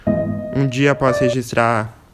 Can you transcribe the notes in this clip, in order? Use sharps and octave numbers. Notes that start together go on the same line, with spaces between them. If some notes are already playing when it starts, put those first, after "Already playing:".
G#2 E3 G#3 B3 D#5
D5